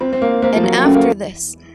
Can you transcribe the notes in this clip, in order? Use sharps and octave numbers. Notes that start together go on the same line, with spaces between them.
C4 F4
C4
A#3
A#3 C5 F5
F3
F#3
A3 C#4
A#3